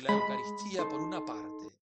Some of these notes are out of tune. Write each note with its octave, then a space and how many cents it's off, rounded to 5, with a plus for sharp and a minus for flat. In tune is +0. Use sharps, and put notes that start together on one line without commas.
G#3 +0 B5 +0
D#4 +0 A4 -15 C6 +15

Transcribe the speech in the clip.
la Eucaristía por una parte